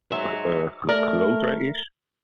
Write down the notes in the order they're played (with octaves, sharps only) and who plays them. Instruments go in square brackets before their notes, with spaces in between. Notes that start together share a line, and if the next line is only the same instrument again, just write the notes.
[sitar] G#2 F#3 [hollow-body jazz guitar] E5
[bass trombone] A3 [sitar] A#4 [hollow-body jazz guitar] D5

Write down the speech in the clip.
groter is